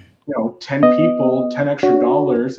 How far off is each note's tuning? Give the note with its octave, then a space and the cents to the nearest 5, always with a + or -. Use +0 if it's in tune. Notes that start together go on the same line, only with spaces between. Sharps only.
B3 +0 D#5 +0
D4 +0 F#4 +0 C#5 +25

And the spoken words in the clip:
you know, 10 people, 10 extra dollars.